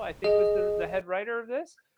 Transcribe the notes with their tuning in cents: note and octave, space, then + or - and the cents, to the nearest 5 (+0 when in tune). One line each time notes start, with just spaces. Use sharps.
G#4 +0 D#5 +0